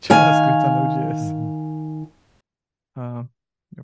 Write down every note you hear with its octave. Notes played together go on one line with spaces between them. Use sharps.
D#3 F5 G#5